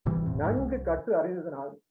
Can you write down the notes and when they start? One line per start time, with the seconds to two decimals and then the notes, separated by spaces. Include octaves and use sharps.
0.06 G#1 C3 E3 G3
0.26 E1 A1 E2
0.44 G#2
0.57 C2